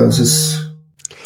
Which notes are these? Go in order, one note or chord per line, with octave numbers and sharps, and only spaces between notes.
C#3
E3
D#3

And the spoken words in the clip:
Es ist